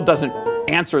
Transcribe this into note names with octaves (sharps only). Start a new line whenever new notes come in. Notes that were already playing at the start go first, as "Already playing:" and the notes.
Already playing: F#3
D#3 A4
A3
A#4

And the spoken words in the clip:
doesn't answer